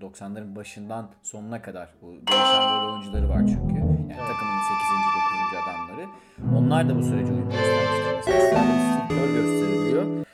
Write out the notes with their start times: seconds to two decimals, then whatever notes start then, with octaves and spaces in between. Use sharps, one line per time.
2.27 D#3 C4 F#7
3.14 C2 C3
3.34 A#2 G#3 A3 B3
3.51 D#1 B2
3.64 E3 G3
3.81 E2 D3 D#3 A#3
4.17 A5 D6
6.41 G#1 B2
7.50 A4 C5 D5
8.27 F#4 G4 C#5 E5 A#6
8.52 E3 A3 B3 A5
9.10 E3 D4 G#4